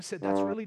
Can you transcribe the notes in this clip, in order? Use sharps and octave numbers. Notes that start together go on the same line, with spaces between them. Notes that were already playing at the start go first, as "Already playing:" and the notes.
G2